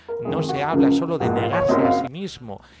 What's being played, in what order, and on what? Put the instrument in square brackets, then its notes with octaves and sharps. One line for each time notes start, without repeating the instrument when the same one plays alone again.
[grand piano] A#4
F2 D#3 G#3 G#4
G#4
F#4
C#2 C#3 F3 A#4
A#1 G#2 F3 A#3 F#4
F4
C#5
F#1 F#2 C#3 F#3 C4 D#5
F5